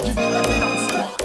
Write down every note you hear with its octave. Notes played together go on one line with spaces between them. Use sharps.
A#1 A#3 C4 D#5 F5 D#6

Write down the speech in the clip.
Give me the Beyonce one.